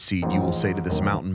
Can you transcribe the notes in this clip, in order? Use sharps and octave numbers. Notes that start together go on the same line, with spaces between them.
A1 G#2 F3 C5
E1 D#2 D#3 F#3